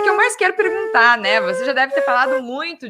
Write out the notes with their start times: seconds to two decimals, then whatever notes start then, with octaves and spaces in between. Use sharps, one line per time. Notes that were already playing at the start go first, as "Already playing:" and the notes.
Already playing: G#4
0.58 A4
1.25 C5
1.91 C#5
2.24 C5